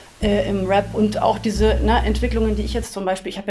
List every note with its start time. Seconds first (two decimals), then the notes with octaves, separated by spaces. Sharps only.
0.22 A1 F3
1.55 B1 A2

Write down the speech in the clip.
äh, im Rap und auch diese ne, Entwicklungen, die ich jetzt zum Beispiel, ich habe